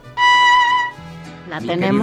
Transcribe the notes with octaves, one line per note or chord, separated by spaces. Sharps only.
B5